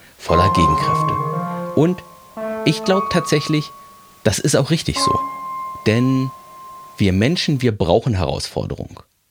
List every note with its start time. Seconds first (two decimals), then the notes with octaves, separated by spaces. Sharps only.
0.29 D#3 C6
0.42 F3
0.54 F#3 C6
0.67 C#3
0.80 D#3 C#6
0.94 D#3
1.07 C#3
1.20 D#3
1.33 F3
2.37 A3
2.84 D#6
2.88 C#6
4.96 C#4 C6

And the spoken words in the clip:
voller Gegenkräfte. Und ich glaube tatsächlich, das ist auch richtig so. Denn wir Menschen, wir brauchen Herausforderung.